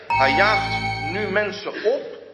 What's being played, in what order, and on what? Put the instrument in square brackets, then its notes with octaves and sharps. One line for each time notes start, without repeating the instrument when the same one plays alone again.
[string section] A1 G5 C#7 [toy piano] A#5